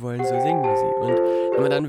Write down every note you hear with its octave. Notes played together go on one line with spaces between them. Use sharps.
G4 C5 F#5
G5
G#5
G4 C5 A5
F4 A4 C5
G4 B4 D5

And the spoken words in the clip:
wollen so singen wie sie. Und immer dann,